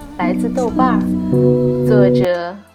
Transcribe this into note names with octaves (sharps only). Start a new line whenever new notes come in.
F#3 B3 D#4
F#3 B3 D#4
C#3 B3 F#4 B4
C#3 B3 F#4 B4